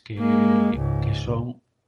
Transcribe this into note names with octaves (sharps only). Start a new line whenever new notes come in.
G#3 A#3
C#2 G#2